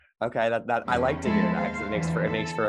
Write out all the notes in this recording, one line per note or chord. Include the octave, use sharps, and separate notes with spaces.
E2 G3 C#4
F3 G#3 B3 E4 A4
D#2 C5 F5
E2 D3 E3 F3
A4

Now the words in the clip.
Okay that, that i like to hear that because it makes for it makes for